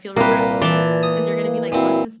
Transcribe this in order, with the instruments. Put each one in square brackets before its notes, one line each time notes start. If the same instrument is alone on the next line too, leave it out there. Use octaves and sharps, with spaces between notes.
[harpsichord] C2 G4 [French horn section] A#2 [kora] A#3 B4
[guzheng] E3 A5 [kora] D5
[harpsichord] D#6
[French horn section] A#3
[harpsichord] A#2 C4 [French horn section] F#3 E4